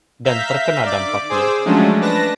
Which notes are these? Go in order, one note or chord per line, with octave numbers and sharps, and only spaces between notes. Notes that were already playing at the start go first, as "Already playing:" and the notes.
E5 F5 A#5 G6 B6
D5 D6
G#4 C5 D6 E6
F3 F#3 G#3 A3 C#4 D4
D4 B4 A5 A#6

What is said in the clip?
dan terkena dampaknya.